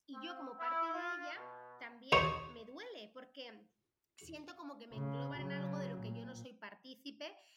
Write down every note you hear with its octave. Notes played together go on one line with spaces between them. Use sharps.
C4
E4
F4
B2
D#2 D#4 C5 C#5
C#3
C#3 F#3
A#2